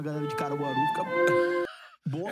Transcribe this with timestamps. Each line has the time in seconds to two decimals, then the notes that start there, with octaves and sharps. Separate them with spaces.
0.14 A4
0.62 A5
1.07 F4 C5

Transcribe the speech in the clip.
a galera de Caruaru fica boa